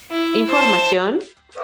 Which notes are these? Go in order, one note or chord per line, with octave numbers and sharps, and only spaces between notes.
E4
C5 A5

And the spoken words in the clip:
información